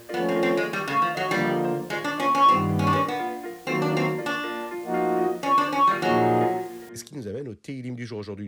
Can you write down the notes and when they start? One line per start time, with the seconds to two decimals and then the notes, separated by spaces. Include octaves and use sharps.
0.14 F3 A3 B3 C#4
0.29 C4
0.43 C4
0.57 G#3
0.73 G3
0.87 C#3
1.02 F3
1.17 F#3
1.31 D3 F3 G3 A#3
1.90 G#3
2.04 D4
2.20 C#4
2.35 C#4
2.49 G2 D#3 G3 B3 C4
2.79 C#4
2.87 D4
2.93 C#4
3.08 B3
3.67 D#3 F#3 A#3 C4
3.82 D4
3.97 C4
4.26 D4
4.85 F3 A#3 D#4 F#4
5.43 C#4
5.58 D4
5.72 C#4
5.87 G3
6.02 A#2 F3 F#3 A#3 D#4 G#4